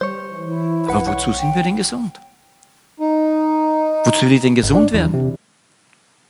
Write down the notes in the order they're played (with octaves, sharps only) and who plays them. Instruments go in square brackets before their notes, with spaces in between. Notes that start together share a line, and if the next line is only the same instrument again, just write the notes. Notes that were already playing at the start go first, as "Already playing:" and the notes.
[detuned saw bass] G3 [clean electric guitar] C5 C#5
[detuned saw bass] E3
[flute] E4
[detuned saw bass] B1 [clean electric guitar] B4 F#5
[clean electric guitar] C#5 F#5
[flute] G5
[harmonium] D#4
[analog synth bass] G#1
D4
E2
C3